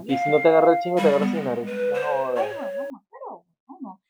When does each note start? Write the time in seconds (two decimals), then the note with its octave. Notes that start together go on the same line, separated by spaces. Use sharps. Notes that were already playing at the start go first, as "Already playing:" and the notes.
0.10 F5
0.98 G3
1.22 B3
1.34 G#3
1.66 B4
1.94 C5
2.36 C#5